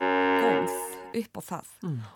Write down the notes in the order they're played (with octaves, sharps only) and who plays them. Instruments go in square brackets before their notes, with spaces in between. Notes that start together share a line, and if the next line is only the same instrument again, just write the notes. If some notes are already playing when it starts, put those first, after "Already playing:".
Already playing: [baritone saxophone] F#2